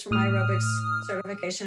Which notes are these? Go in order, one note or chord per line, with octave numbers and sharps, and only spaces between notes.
A2 D#6 F6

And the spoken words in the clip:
for my aerobics certification